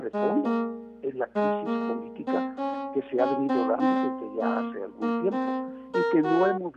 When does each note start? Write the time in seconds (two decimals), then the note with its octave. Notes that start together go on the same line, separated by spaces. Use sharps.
0.14 G#3
0.45 A#3
1.36 G#3
1.67 A#3
2.28 C4
2.58 C#4
3.19 C#4
3.50 C4
3.81 C4
4.41 A#3
5.02 A#3
5.33 C4
5.94 A#4
6.24 F#4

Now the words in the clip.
de fondo es la crisis política que se ha venido dando desde ya hace algún tiempo y que no hemos